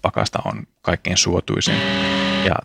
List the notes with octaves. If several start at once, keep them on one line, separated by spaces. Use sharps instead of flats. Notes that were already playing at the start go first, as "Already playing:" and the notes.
G3 C#4